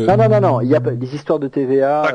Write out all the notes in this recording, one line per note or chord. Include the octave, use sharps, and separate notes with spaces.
B2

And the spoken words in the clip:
Non, non, non, non. Il y a des histoires de TVA.